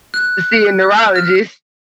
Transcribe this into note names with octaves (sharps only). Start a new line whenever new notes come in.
F#6
F6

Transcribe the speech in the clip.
to see a neurologist.